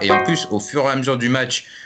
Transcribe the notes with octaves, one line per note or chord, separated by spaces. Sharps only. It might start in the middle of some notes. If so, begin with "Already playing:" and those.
F#4 C5 D#5